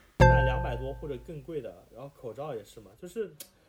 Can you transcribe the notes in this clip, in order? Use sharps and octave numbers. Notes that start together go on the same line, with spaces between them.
A1 B2 C5 A5 G6